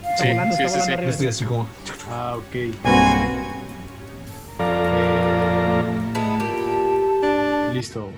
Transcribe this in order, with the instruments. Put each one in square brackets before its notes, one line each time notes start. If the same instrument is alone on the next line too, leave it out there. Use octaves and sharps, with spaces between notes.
[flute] F5
[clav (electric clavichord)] B1 G2 B4 [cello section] A#3 C4 F#4 [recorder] G#5
[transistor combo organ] F2 A4 D5 F5 A#5
[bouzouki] G#3 B3 E4 [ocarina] A5
[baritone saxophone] A#2 [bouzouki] G4
[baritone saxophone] D4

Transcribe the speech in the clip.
Está Sí, volando, sí, está sí, volando sí. arriba. Estoy así como. Ah, ok. Eh, mm, listo.